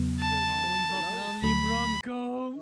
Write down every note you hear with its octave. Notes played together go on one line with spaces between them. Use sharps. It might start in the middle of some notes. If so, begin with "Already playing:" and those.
Already playing: E2 C#3 F#3 B3
A5
D2 D3 F#3 A3 B5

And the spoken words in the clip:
Je, le- je Bon, me- il va lance. prendre les Broncos.